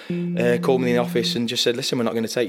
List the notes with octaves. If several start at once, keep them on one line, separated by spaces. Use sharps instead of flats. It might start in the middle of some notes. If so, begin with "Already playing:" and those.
F3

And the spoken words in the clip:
Uh, called me in the office and just said, "Listen, we're not going to take